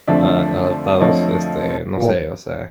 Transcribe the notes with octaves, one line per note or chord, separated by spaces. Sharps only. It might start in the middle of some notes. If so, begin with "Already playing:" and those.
F2 D3 F3 A3 D5 E5
F2 D3 F3 A3 C#5 D#5